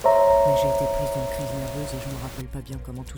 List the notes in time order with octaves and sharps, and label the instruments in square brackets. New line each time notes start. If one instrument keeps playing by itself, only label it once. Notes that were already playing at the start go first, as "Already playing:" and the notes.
[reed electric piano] C5 C#5 E5 A#5